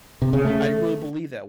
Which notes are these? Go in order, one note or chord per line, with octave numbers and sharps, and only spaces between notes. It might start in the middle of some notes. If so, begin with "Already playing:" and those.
C3
C#3
A3